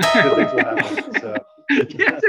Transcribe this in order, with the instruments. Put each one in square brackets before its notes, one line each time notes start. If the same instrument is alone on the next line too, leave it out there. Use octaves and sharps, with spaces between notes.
[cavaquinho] D#5 E5 A#5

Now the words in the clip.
good things will happen. So Yes.